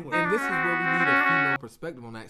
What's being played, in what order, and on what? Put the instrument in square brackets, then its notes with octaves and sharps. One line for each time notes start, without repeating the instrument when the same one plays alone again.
[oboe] D#4
D4
[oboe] C#4 [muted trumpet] F#4
[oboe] C4
B3
C4
C4
C#4
D4
C#4